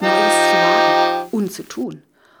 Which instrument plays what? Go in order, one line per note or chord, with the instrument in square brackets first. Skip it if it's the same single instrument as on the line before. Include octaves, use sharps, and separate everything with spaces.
[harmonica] F3 D#4 G4